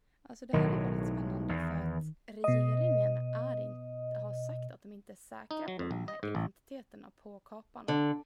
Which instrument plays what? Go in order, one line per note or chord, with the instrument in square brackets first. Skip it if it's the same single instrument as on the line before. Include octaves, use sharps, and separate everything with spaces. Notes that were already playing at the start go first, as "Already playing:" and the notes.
[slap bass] B1 A2 F#3 [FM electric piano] D#3
[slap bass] E2
[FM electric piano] B2 D#5
[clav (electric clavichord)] D#4
F#3
F2
A#1
D#5
G#2
A1
[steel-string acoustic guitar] D3